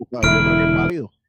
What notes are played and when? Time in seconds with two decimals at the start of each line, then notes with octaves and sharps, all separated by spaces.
0.23 E1 D3 E4 F6 D7